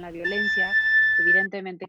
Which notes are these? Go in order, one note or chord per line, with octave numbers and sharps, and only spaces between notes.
A6